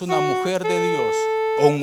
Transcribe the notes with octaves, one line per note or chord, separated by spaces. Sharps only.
F#4
A4